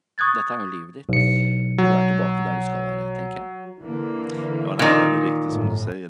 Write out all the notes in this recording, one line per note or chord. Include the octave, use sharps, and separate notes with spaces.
C#6 D#6 F#6 G#6 A6
B1 C#7
F#3
D3 E3 A#3
A#2 D#3
G1 A2